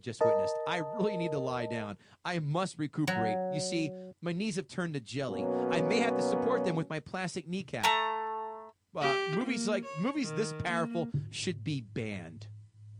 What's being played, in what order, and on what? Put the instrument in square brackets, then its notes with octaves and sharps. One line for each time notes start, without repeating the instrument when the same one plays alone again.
[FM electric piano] A#4 D#5 A5
[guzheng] F#3
[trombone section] B2 F#3 A#3 B3 C#4
[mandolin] A3 A#5
[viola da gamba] G4
A#3
C#5
D#3
A#3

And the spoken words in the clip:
just witnessed. I really need to lie down. I must recuperate. You see, my knees have turned to jelly. I may have to support them with my plastic kneecap. Uh, movies like movies this powerful should be banned.